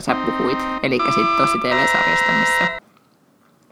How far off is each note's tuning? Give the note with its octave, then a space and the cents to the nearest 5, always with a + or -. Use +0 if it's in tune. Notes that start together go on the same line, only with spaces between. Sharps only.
C4 +0 D#4 +0
E4 +25 D6 +25
C5 -40 E5 +0 A#5 +15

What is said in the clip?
sä puhuit. Eli siitä tosi TV-sarjasta, missä,